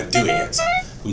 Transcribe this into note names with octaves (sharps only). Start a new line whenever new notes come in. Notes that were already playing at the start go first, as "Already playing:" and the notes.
F5
F5
E5
F5
F#5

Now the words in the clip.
of doing it. We